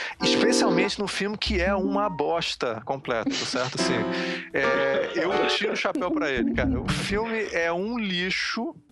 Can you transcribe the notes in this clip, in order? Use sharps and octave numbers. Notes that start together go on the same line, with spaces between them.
B3 D4 E4 G4 A#4 C5
C2
G#3
C#4
A#5
F3 F#3 C4 E4
A#4 D6
F#4 G#4 A4 D5 F#5
A#3
A1 D2
D3 F#3
F3 C4